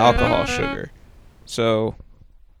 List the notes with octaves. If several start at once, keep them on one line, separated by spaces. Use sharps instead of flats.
A#3
B3
D#4
C#4
B3
C#4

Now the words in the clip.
alcohol sugar. So